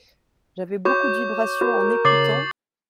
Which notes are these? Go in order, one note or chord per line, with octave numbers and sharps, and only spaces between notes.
F#4 C#5 C#6 D6 G6
F#4 A#4
C#3 C#5 D6 A6 C7 F#7